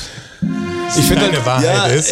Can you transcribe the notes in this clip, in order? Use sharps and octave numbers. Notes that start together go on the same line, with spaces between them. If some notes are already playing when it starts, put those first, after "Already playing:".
F3 G#3 C4 F4
D#3 G#3 C#4 D#4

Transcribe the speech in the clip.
Ich finde halt, Wahrheit ja, ist.